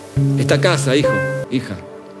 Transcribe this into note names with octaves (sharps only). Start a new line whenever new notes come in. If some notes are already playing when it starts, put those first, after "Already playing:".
C#3
C5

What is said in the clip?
Esta casa, hijo, hija,